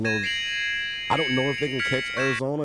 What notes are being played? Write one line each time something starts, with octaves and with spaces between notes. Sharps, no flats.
G#6 A#6 D#7 E7
A#6 C7 D7 F7 F#7
C#7 F#7
D7 F7
F6 G#6 B6 C#7 D7 F7
C#6 G6 G#6 A#6 E7